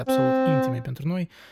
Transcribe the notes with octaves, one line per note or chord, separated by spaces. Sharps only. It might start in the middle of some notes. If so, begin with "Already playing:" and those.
C4